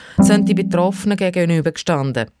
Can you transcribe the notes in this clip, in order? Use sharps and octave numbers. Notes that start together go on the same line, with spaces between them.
F3 G3 C4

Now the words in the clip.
sind die Betroffenen gegenübergestanden.